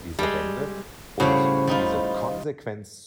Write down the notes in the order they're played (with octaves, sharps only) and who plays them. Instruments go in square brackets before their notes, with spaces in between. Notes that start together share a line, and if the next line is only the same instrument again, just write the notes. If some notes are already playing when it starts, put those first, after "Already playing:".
[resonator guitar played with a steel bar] G3 G#3 [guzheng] A5
[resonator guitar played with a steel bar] A2 F#4 [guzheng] C#3 G3 [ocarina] C5
[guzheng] G3 D#4 F4